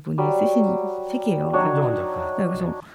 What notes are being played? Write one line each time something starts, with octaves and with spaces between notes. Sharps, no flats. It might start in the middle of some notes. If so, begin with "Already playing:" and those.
F#3 G3
F#3 D4 D#4 C#5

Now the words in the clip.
분이 쓰신 책이에요. 한정원 작가. 네, 그래서